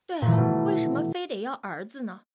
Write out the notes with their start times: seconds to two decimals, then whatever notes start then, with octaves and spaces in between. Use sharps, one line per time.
0.22 A#2
0.27 E3
0.32 A3
0.37 B2